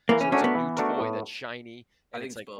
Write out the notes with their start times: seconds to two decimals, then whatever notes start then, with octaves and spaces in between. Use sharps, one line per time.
0.09 E3 A#3
0.21 C#4
0.32 A3 C#4 D4 F#4 A#4
0.44 B3
0.55 E3
0.77 A3 D4 F#4 A#4
1.00 A2